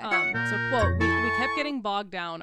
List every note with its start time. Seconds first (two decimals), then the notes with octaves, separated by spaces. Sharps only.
0.11 F4 C#5 E5 F#5 C#7
0.34 A#2 A#4 G6
0.79 F2 C#5 A#6
1.00 E4 A4 G#5 C#6 A6